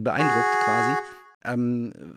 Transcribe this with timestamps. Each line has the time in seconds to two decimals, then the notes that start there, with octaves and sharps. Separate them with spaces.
0.19 F#4 G#4